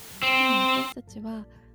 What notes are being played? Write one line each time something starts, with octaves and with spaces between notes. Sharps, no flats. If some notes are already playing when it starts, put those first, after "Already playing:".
C4